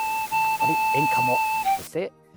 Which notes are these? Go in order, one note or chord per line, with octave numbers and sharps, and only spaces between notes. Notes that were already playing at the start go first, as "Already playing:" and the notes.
Already playing: A5
A5
A5
G5